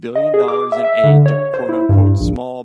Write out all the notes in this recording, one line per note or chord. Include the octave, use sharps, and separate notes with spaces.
D#5
G#4
D6
E5
E5
D3
C#5
C5
E4
G2
A#1